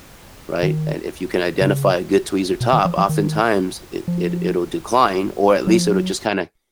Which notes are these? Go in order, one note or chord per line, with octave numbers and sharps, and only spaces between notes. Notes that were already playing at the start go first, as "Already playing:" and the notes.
D#3
C#3
B2
D#3
F3
F3
D#3
F3
F#3
F3
F#3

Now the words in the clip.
right? And if you can identify a good tweezer top oftentimes it, it it'll decline or at least it'll just kind of